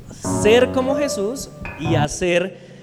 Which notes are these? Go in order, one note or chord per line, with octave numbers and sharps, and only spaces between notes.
F#2
D5
D#7
D2